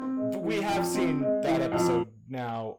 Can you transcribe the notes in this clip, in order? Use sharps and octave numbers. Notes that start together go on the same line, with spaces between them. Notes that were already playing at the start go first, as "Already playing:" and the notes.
Already playing: C4
G#3
E3
F2
C4
G#3
E3
F2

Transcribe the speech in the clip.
We have seen that episode now.